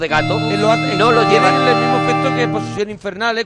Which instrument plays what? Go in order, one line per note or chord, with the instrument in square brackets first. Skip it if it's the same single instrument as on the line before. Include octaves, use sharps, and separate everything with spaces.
[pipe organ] A#2 D#3 [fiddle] F5 E6
[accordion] G4 D5 [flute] G5